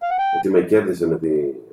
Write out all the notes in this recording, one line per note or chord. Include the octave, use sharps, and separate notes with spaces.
F5
F#5
G5